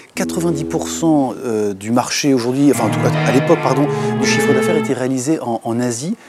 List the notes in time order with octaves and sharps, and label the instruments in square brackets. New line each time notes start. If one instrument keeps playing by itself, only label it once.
[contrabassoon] E2
[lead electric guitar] A#2 [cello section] D3 D#3 B3
[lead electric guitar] B4 D#5
[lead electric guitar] D3 [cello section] F4
[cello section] B2 A3 G#4
[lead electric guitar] A4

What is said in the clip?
90% euh, du marché aujourd'hui, enfin à l'époque, pardon, du chiffre d'affaires était réalisé en, Asie.